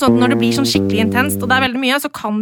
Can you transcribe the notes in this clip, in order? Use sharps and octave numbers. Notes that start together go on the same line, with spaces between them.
A#2
G2